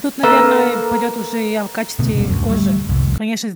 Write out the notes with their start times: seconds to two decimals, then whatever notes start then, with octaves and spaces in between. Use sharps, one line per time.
0.23 A#3 A4 B4
1.99 B2 D3 A3 B3
2.16 D1 F#2 D3 G3
2.31 D2
2.49 G3 A3
2.89 C2 F2 G#2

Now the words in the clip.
тут, наверное, пойдет уже и о качестве кожи. Конечно,